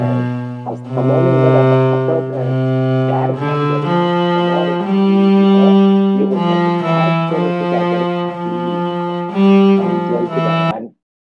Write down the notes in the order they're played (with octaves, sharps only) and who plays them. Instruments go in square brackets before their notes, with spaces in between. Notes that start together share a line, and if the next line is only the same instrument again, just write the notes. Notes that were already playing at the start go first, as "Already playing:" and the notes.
Already playing: [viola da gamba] B2
C3
C3
D3
F3
G3
F3
E3
F3
F3
G3
F3
E3